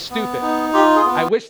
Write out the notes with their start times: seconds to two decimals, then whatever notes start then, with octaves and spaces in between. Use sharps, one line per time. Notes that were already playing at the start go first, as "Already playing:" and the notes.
0.10 B3
0.42 D#4
0.73 F4 G4
0.95 G#4
1.05 B3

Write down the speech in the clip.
stupid. I wish